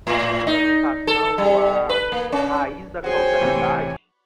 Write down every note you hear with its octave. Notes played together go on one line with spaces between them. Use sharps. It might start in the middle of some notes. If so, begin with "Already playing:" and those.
A2
D#4
A4
G3
B4
A#3
C#4
F#4 G#4 C5 C#5 G5 G#5
A2 C3 E3